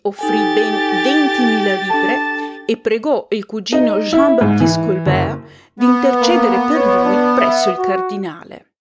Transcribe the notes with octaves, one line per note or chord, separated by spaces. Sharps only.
D#4 G4 A4 G#5 A6
D4 A4 A5
D#4
E4
G#2
E3
F#1
B3
A#3
C#5
D4
E5
F#4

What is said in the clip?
offrì ben 20.000 libbre e pregò il cugino Jean-Baptiste Colbert di intercedere per lui presso il cardinale.